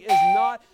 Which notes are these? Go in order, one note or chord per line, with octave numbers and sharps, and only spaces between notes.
G5